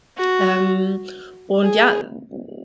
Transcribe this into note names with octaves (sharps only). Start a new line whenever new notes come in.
F#4
G#4